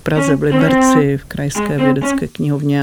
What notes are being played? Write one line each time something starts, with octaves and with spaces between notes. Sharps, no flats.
C#4
C4
C#4
C4
G#3
C4
C#4